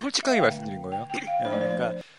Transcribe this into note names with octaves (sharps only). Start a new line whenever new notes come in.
E5
F5
D3 A3 D4 G5
G5
G5
F5
F3 A3 D4 C5
D5
C5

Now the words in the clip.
솔직하게 말씀드린 거예요. 어, 그러니까